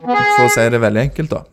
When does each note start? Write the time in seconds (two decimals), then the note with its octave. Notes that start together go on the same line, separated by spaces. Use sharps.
0.01 E3
0.07 B3
0.13 G#4